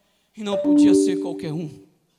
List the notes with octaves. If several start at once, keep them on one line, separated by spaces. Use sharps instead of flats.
D5
D4
D4
G4